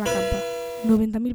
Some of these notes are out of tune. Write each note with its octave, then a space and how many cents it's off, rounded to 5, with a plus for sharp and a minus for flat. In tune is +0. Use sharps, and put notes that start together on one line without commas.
E4 +40 B4 -25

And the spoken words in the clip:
la campa. 90.000